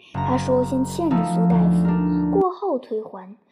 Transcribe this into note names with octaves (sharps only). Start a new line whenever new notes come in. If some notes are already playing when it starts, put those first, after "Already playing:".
F#1 A#5
F3 A3 D#4 E4
D2
D4 A#4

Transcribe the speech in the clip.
他说：“先欠着苏大夫，过后退还。”